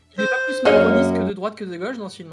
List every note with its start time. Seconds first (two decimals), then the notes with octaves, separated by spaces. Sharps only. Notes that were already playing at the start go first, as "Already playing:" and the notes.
0.18 C5
0.65 F#2 A#3 D4 G#4 C#5 D#5